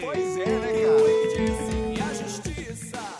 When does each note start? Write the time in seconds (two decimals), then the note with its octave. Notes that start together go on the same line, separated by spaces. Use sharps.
0.14 F#4
0.46 A3
0.77 A4
1.07 B4
1.38 A3
1.69 D#5
2.00 G#3